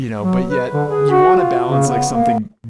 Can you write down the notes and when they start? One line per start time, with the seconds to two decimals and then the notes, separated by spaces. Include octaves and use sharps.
0.21 F#3
0.49 B4
0.73 D3
0.88 G#4
1.10 F#4
1.35 F4
1.69 C#3
1.87 B3
2.10 A#3